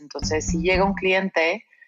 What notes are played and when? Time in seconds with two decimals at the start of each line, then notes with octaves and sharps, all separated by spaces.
0.22 G2
0.48 F3
0.74 F3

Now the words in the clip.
Entonces, si llega un cliente,